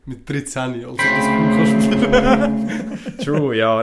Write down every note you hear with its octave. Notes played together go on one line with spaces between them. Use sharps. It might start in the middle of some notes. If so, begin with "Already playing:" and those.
D2 C#3 A3 C4 C5 G5 B5